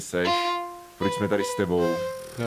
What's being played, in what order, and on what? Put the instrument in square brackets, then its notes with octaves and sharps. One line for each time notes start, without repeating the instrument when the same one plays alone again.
[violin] F4
B4
B4
C5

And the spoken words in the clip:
seš, proč jsme tady s tebou, No